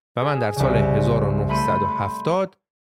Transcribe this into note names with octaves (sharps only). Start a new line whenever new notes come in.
G#4
C2 C#3
A3 B5 C6 G6 D#7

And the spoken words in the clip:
و من در سال 1970